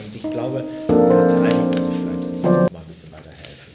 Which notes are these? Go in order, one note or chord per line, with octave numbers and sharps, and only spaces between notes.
D#4
F3 A#3 C4 D4 A4 A#4
C4 D4 C5
D3 F3 F#3 B3 C5 D5